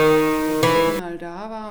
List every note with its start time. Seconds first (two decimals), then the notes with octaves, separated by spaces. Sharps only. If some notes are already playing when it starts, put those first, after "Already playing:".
Already playing: D#3
0.63 E3